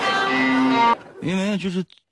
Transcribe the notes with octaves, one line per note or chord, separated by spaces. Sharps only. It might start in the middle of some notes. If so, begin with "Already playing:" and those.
G4
C3
A#3